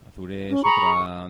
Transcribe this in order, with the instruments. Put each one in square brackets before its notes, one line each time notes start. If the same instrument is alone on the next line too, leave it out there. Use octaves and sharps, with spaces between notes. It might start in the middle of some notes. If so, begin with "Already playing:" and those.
[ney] C#4
[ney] G#4 [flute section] A#5 B5 [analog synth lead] C#6